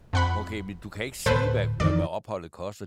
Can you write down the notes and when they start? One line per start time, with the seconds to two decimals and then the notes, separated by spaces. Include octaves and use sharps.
0.13 F2 F#5 B5
1.26 D1 A4 B4 C5
1.80 F2 D#3 E3 D5